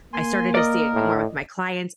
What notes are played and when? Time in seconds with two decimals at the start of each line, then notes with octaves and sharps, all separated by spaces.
0.13 A#3 G#5 C6
0.55 A#4 D5 D#5
0.93 A2